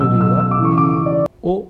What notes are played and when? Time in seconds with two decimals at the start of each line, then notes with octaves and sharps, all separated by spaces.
0.01 B2 F#3 E6
0.21 E6
0.40 E6
0.51 D6
0.58 C#3 E3
0.65 C#6
0.78 D6
1.06 D5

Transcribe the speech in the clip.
ediyorlar. O